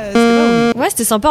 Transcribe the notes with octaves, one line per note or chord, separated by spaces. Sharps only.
A#3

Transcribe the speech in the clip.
c'était pas horrible. Ouais, c'était sympa.